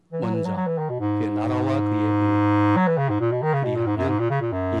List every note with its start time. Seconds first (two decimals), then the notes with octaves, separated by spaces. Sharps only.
0.13 E3
0.23 F#3
0.34 E3
0.45 F#3
0.57 F#3
0.67 E3
0.78 D#3
0.90 B2
1.00 G#2
2.76 F#3
2.87 E3
2.98 C#3
3.09 G#2
3.20 A#2
3.32 B2
3.42 D#3
3.53 C#3
3.64 B2
3.75 A#2
3.87 G#2
3.97 F#2
4.08 G#2
4.19 A#2
4.30 C#3
4.41 A#2
4.52 F#2